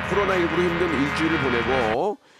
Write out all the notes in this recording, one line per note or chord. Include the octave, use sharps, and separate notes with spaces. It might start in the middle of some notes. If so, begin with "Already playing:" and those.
Already playing: E2 C#3 F3 G#3
G#4
G#4
A#4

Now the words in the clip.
코로나19로 힘든 일주일을 보내고